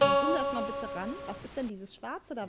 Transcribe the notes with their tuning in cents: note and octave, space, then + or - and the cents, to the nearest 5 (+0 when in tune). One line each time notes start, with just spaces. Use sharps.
C#4 +0 C#5 +20